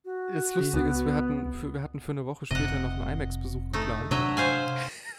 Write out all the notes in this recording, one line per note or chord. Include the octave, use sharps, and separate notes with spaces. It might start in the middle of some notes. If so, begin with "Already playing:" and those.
F#4
C#2 B3
F1 C3 D#5 F#5
A3 D#4
C3 F#3 D4 D#5 E5
C5 F5 G#5